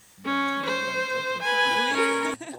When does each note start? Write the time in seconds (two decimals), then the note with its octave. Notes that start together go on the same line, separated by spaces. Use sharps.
0.25 C#4
0.65 C5
1.41 B4 G#5
1.93 C#4 A#4